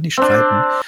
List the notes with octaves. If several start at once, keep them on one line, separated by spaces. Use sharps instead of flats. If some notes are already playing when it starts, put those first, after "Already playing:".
C4 D4